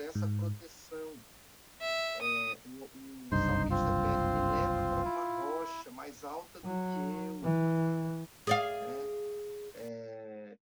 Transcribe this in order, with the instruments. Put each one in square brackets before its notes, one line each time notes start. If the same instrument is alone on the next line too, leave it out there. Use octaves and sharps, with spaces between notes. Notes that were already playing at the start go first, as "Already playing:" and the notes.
[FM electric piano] G#2
[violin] E5
D#6
[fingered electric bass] F#1 C2 G2 [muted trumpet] D#4 [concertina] C5 C6
[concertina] C4 [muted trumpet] F4
[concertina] E4
[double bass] F#3
E3
[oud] G#4 D5 F5